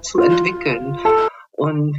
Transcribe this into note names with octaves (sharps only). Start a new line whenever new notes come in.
F4
A4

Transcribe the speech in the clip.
zu entwickeln. Und